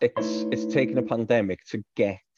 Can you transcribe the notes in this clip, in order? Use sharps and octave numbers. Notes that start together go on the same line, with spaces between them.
A3 D#4 E4 B4 C#5 C6